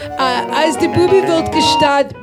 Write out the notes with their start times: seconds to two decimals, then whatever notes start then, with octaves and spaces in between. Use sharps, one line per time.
0.10 F#5
0.20 F#3 F5
0.34 A#2 A#5
0.49 B3 A#5
0.64 F#4
0.74 F#5
0.79 G#3 G#5
0.93 C#3
1.08 B3
1.23 C#3
1.37 G#3 F#5
1.53 D#3 A#5
1.67 C#4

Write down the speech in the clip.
Uh, as de booby volt gestaat,